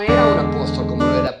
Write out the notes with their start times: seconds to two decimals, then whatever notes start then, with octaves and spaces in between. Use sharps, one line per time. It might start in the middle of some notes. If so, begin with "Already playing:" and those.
0.08 E2 D3 G#3 D4
1.00 D4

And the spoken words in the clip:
era un apóstol como lo era